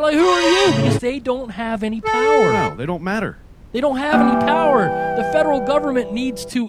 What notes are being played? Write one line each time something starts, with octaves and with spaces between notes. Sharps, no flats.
C#5 A#5 B5 D#6 G6
A2 C#3
A4
E3 G3 A#3 G5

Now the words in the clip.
like, who are you? Because they don't have any power. No, they don't matter. They don't have any power. The federal government needs to